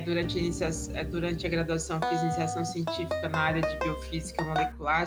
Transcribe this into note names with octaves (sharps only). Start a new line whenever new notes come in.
B1 A2 D4
B3
E4
D#5
C5
D#5
C5
A#5
F#5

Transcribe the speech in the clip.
durante a, é, durante a graduação, fiz iniciação científica na área de biofísica molecular,